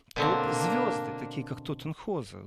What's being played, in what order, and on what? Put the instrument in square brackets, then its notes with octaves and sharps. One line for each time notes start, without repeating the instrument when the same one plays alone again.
[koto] B2 D3 C4 [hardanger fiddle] A#3 D4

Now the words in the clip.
топ-звезды, такие как Тоттенхоза.